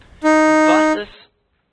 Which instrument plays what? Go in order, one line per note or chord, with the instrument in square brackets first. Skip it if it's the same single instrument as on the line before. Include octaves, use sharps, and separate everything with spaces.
[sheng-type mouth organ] D#4